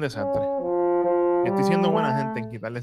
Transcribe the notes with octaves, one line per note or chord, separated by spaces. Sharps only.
C#4
F3
F3
G3
A3